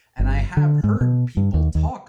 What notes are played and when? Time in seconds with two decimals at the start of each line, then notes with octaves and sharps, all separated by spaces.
0.19 G1
0.57 D3
0.84 G#2
1.01 B2
1.37 G2
1.54 D#2
1.75 D#2